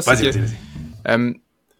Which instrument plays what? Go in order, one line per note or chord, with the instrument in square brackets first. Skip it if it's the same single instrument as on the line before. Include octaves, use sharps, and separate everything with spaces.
[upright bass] C#2
A2
G3
D2
D#2